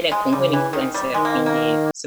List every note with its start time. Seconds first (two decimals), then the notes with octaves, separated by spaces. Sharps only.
0.12 G#3
0.32 C#3 G3
0.53 E3
0.73 D#3
0.94 G3
1.14 D#3 G#3
1.25 A#3
1.46 A#3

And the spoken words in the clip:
lei è comunque un influencer, quindi se